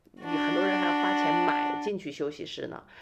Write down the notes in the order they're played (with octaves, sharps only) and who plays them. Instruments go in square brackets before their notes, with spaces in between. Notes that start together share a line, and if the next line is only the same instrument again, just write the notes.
[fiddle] D4 F#4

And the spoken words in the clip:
你很多人还要花钱买进去休息室呢，